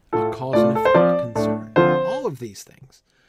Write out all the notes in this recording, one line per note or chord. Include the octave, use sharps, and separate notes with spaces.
A2 A3 F4 A4
A2 A3 F4 D5
A4
C5
F3 C4 F4 D5
A2 A3 D4
D3 F3 C4 F4 C5